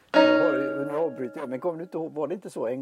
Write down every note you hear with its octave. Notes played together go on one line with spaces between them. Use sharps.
C#4 D#4